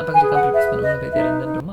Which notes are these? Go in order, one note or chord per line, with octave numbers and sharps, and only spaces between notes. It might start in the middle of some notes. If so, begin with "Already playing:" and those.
Already playing: B4
G#5
G#4
F#5
B4 E5
B4 D#5
D#4 E5
D#4